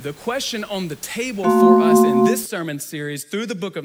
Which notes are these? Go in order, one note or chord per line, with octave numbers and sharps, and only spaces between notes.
A3 A#3 F#4 F5 C6